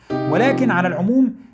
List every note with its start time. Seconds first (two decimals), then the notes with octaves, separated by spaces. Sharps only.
0.10 C3 D#4 G4
0.47 F3 C4
0.84 C3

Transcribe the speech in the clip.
ولكن على العموم